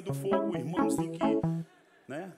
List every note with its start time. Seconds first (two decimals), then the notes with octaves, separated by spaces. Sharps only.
0.09 C#3
0.31 G#3 C#4 E4
0.54 E3
0.77 A3 C#4 E4
0.98 E3
1.21 A3 C#4 E4
1.43 E3